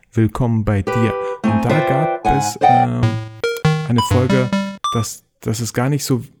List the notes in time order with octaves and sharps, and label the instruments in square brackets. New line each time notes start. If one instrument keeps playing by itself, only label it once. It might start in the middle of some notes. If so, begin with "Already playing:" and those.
[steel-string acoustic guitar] G4 B4
A3 C4 D#4 G#5
F4 B4 C5 D5 E5 G5
G#2 F#5 G#5
C5 D5 D#5 F#5 G5
[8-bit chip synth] A2
A#4
D#3
B5
G2
G3
G3
D6